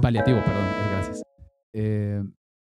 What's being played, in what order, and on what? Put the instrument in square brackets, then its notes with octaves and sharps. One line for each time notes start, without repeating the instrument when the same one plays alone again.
[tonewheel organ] A3 B3 D#4 [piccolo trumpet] E4 [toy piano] C#5 F5 G#5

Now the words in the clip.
Paliativo, perdón, es gracias. Eh,